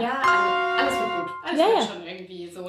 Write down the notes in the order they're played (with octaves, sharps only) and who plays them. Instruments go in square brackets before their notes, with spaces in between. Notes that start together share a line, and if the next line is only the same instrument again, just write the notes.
[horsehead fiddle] F#4 F5 [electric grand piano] C6 F6